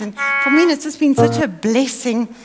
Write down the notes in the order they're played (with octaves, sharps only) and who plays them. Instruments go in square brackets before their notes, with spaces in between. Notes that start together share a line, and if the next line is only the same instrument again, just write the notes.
[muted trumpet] C#4
[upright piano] A#2 A#3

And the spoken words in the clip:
And for me, it's just been such a blessing.